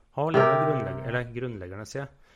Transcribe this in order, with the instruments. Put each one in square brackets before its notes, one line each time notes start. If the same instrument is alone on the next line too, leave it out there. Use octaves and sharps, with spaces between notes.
[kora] C3 G4 A#4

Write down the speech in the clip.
Han var en av grunnleggerne, eller grunnleggerne, sier jeg.